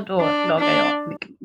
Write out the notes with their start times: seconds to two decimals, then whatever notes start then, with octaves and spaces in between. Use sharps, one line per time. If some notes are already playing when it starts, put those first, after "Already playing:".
0.21 D4
0.60 D4